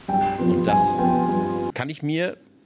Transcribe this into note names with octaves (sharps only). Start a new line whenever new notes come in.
G2 G5
F3 B3 F4
G2 G#5
F3 B3 F4 G5
G2